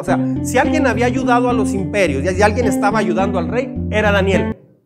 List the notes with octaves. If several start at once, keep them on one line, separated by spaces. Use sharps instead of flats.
C3 C4
F2 D4
F2 C4
C3 B3
D4
C3 C4
F2 C4
D3 D4
F2
F2
D3 C4
D3 A3
F2 B3
D3
F2
F2
D3 A3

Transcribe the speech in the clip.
O sea, si alguien había ayudado a los imperios y alguien estaba ayudando al rey, era Daniel.